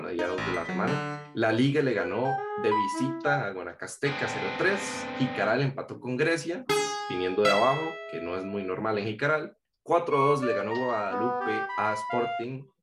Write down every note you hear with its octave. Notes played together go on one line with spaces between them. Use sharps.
D#4
A1
B6
F#3
D3
B4
G5
G#4
B5
E4
G5
B3 C4 D4 G#4
G#4
E5
C#6
D5
A#5
B3
G4
B5
F5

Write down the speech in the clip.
mediados de la semana. La Liga le ganó de visita a Guanacasteca 0-3, Jicaral empató con Grecia, viniendo de abajo, que no es muy normal en Jicaral. 4-2 le ganó Guadalupe a Sporting